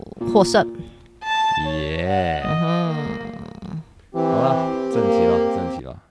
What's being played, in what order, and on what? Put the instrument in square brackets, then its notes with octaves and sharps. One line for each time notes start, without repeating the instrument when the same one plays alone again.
[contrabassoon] A#2
[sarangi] A5
C#5
F#5
D#5
A#3
[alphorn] E3 [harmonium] C4 G4
[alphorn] A#3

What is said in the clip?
获胜。耶、嗯哼，好啦，正题啦，正题啦。